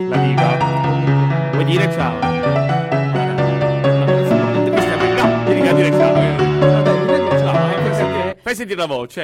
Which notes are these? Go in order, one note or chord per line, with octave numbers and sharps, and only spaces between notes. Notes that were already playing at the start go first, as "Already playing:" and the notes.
Already playing: F#3
C#3 F#5
E3 G5
C#2 A#5
C#2
C#3
E3
C#3
E3
E2
E2 G5
C#3 D5
E5
E3 F#5
C#3 E5
F#3 F#5
C#2 D5
C#2 D5
C#3 C#5
F#3 C#5
D4
A#2 E4
F#3 D4
E4
A#1 F#4
A#1 F#4
A#2 E4
F#3 D4
C#4
D3 D4
F#3 D4
E4
D4
D2 E4
D2 F#4
D3 C#5
F#3 D5
F#2 C#5
D5
C#3 C#5
E3 E4
G1
F#2